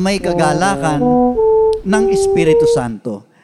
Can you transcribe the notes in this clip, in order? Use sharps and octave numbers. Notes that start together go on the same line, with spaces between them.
F3
C#3
B3
A4
G4
A#4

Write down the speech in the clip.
may kagalakan ng Espiritu Santo.